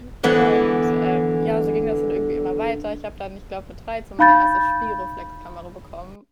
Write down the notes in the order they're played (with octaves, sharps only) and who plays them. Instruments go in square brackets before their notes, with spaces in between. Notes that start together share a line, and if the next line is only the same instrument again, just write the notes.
[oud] D3 E3 B3
[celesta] D#4 F5 B5 G6 A6